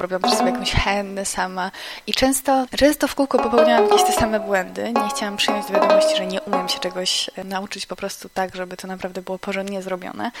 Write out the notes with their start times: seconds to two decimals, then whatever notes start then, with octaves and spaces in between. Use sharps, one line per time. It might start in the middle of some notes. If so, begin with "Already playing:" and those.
0.24 B3
0.32 A3
0.40 B3
3.38 C#4
3.58 D#4
3.78 G#4
3.91 G#4
3.97 F#4
4.17 E4
4.96 C#4
5.48 C#4
5.75 D#4
5.82 E4
5.90 D#4
6.53 C#4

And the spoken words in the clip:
Robiłam też sobie jakąś hennę sama i często, często w kółko popełniałam jakieś te same błędy. Nie chciałam przyjąć do wiadomości, że nie umiem się czegoś e, nauczyć po prostu tak, żeby to naprawdę było porządnie zrobione.